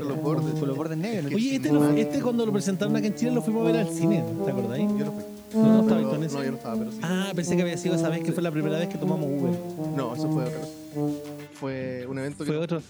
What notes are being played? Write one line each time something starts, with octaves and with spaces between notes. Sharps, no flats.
D#3
D3
C#3
D3
D#3
E3
E3
G3
G#3
A3
A#3
A3
F#3
F3
E3
G3
F#3
F3
D#3
D#3
D3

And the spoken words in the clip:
Con los bordes. Con, los bordes negros. que- Oye, este, lo- este cuando lo presentaron acá en Chile lo fuimos a ver al cine, ¿no? ¿Te acordáis? Yo no fui. No, estabas con ese. No, yo no estaba, pero sí. Ah, pensé que había sido esa vez que Sí. fue la primera vez que tomamos Uber. No, eso fue otra cosa. Fue un evento que ¿Fue no- otro?